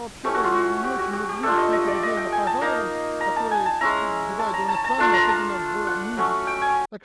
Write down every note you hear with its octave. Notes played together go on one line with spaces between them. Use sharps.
A3 C#4 E4 G4
F#4
F4
F#4
G4
F#4
G4
G4
A3 D4 F4 A4
D#5
D#5
D5
D#5
G5
G#5
A5
A#3 D#4 A#5
A#5
A5
G#5
A5
G#3 C#4 E4 A#5
A5
A#5
A5
A5
A3 D4 F4 A5
A#5
A5
F#5
F#3 A3 C#4
G5
G#5